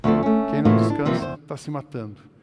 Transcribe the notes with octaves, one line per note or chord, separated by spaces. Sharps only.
D2 F3 A3 B3 C4 A4
A3 C#4
A2 C3 E3 A#3 F4 F#4
D4
C3 E3 F3 G3 A#3 C4
E2 C5